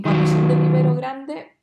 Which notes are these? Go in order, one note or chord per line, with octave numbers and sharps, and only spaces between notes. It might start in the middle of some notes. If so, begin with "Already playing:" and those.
D#3 F#3